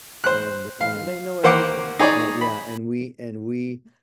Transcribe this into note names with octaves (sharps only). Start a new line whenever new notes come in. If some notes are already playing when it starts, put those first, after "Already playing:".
C5 F#6
F5
D#2 A#3 C5 F#5 C6 D6
D#4 G#4 C#5 D5
B5